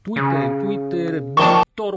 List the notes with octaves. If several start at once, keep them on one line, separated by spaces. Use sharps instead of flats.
C#3
D#3 F3 D4 A5 C#6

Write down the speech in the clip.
Twitter, en Twitter, Víctor